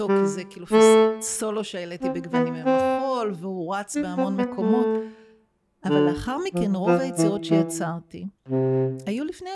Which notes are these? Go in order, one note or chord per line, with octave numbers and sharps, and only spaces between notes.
G3
A3
C4
B3
C4
D4
C4
B3
A3
D3
F3
F3
E3
E3
C3